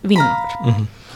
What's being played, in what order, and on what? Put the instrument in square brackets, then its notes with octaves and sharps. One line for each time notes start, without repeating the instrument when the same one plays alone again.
[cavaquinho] F5 A#5 B5